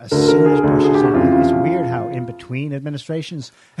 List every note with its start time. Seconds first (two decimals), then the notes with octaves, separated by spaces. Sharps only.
0.11 D2 D3 A#4
0.28 A#4
0.46 G#4
0.63 D2 D3
0.84 G#4
0.95 G4
1.04 F#4
1.14 F2 C#3 E3 F4